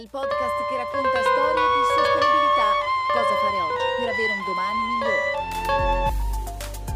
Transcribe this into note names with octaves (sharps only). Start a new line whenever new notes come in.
C#5
D5 C6
C#5 C6
C5
C5
B4
B4 C#6
C#5
D5
C#5
D5 C#6
C6
D5
C#5
B4
C5 A#5
B5
C6
C#5
D5 B5
A5
C#5